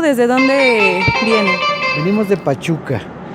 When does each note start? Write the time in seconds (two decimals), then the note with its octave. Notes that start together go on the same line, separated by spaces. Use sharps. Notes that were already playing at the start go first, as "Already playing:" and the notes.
0.38 C5
0.60 A#4
0.80 A4
1.01 A#4
1.16 C5
1.32 D5
1.47 C5
1.62 D5
1.83 C5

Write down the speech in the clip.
¿Desde dónde viene? Venimos de Pachuca,